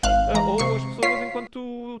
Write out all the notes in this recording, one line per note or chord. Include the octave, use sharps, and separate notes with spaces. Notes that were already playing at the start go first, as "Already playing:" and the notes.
G#1 F5 F#6
E3 G#3 A#5
C3 C#6 C7
F4 C#5 B6 C7